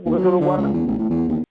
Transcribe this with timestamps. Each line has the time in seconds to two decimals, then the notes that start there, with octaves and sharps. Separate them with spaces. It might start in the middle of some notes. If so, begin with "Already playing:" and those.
0.06 D#2
0.17 F#3
0.40 D3
0.57 C#2
0.73 E2
0.87 A1
0.98 A2
1.10 E2
1.28 D#2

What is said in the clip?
Porque eso lo guardan